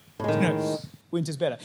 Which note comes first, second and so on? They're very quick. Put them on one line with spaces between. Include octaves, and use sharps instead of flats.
A2 G#3 D#3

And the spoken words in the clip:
you know, winter's better.